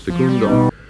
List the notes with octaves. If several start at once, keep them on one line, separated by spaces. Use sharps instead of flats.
F3
G3
B2 B3 D#4